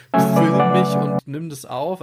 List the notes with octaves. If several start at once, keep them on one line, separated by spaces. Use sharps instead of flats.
C#3 F#3 A3 C#4 E5 G#5
B4 D5
D5 F#5